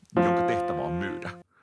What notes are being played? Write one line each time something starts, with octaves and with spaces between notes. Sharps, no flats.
F3